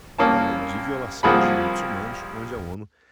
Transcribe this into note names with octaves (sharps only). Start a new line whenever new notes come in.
C2 A#3 C#4 A5
C2 F3 A#3 G#4 F#5 B5